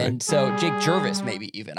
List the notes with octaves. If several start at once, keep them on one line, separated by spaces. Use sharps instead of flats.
G3 G#4